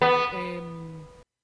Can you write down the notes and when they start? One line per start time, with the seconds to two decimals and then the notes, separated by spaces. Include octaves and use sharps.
0.02 B3